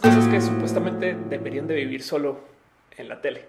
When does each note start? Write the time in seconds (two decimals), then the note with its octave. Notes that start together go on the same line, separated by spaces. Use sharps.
0.04 A2 F3 F#3 A#3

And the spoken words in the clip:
cosas que supuestamente deberían de vivir solo en la tele.